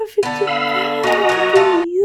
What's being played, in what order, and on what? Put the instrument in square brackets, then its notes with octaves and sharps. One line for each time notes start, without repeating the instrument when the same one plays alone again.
[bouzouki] D3 B3
[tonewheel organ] F5 B5 E6
[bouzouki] A#3 C#4 [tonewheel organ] F#4 D#5 A#5
[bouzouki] F#3 A#4
A3 F4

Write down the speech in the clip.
eu fico tipo, cara, que que é